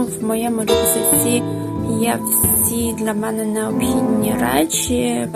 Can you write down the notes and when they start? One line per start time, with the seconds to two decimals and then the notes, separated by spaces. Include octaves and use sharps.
0.68 E4 G4 A#4
1.13 A2 E3 D4
2.43 F2 G#2 B2
3.66 B2 F#3 A3 B3 C4
4.23 B1 B3